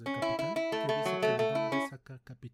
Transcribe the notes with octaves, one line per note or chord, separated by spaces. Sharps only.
C#4
E4
E4
E4
A3
A3
F#3
A3
A3
E4
C#4